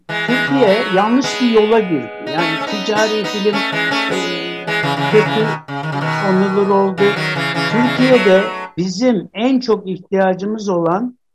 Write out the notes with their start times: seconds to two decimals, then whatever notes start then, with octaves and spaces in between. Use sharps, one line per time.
0.09 E3 G#3
0.28 E3 G#3
0.47 C#3
0.66 F#3 A3
1.24 G#3 B3
2.27 D#4
2.38 A3 C#4
2.61 C#4
2.67 B3 D#4
2.95 B3 D#4
3.24 B3 D#4
3.53 A3 C#4
3.72 E3 G#3
3.91 A3 C#4
4.10 G#3 B3
4.67 E3 G#3
4.83 C#3 E3
4.97 C#3 E3
5.03 G#3
5.11 D#3 F#3
5.25 C#3 E3
5.39 B2 D#3
5.68 C#3
5.83 D#3
5.92 C#3
6.01 B2 D#3
6.98 C#3 E3
7.16 D#3 F#3
7.35 C#3 E3
7.54 C#3 E3
7.70 B2 D#3
7.83 C#3 E3
7.98 D#3 F#3
8.12 F#3 A3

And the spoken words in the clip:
Türkiye yanlış bir yola girdi. Yani ticari film e, kötü anılır oldu. Türkiye'de bizim en çok ihtiyacımız olan